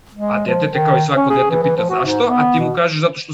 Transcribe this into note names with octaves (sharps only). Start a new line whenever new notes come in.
G#3
F3
D#3
C#4
G#4
E3
E3
F3
F#4
G#2
B3
B2